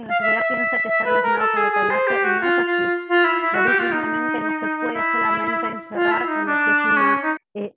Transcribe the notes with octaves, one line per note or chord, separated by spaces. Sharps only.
F5
E5
E5
E5
B4
A#4
A4
G#4
G#4
C5
G4
F#4
F4
F4
F4
E4
E4
F#4
G4
F4
D#4
E4
F4
E4
D#4
D4
C#4
D#4